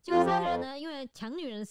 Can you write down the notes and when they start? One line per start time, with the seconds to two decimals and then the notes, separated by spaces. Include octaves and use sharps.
0.09 F2 F4
0.26 F3 G4
0.43 F2 F4